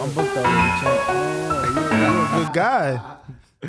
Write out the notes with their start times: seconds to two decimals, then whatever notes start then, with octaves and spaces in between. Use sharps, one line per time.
0.19 G4
0.44 F2
0.59 D#7
0.86 C#5
1.08 F#4
1.50 E6
1.77 D#4
1.91 A2
2.08 C#6